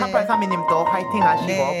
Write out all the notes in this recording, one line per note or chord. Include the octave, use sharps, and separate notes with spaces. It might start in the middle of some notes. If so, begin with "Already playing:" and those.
D#5
A#5
C6
C6
A#5
A5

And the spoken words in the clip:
3832님 또 화이팅 하시고 네.